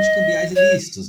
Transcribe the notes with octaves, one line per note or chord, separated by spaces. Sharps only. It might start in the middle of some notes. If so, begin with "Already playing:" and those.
Already playing: D#5
C#5